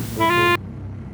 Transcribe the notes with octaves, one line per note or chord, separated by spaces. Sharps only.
E4
F4